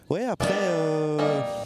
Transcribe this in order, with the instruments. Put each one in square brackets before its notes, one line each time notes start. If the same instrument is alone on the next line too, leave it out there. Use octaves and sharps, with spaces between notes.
[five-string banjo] D#3 G3 B3 D4
G3 A#3 D#4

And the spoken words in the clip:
Ouais, après, euh,